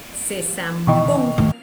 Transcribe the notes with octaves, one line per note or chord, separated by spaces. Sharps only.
B2 D#3 E3 D#5 G5 C#6
F#2 A2 D#3 A3